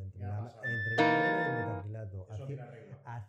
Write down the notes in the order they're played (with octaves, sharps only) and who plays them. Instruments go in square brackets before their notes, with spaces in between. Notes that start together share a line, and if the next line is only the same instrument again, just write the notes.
[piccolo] A6
[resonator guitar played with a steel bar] E3 A#3 D#4